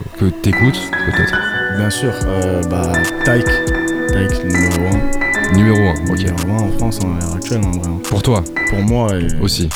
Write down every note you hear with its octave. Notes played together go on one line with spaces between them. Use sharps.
E4
E4
F#3 B6
C#4
F#3 G#6
F#3 A6
G#3 F#6
B2
D4
B2
D4
B2
D4
B2
E4 A6
E3
A6
B3
A6
E3
E3 A6
B3
B3
E4
C#4 B6
C#4
C#4
C#4
B6
G#3 A6
D3
D3
E4
A2
C#4
A2
C#4
G#3
A2
C#4
C#4
E3
B3
D4
E3
E3 B6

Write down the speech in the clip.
que t'écoutes peut-être? Bien sûr, euh, bah, Taïk. Taïk, le numéro 1. Numéro 1, Le ok. numéro 1 en France, hein, à l'heure actuelle, en vrai. hein. Pour toi Pour moi, et- aussi.